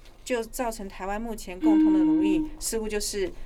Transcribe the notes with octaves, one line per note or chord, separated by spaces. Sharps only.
D#4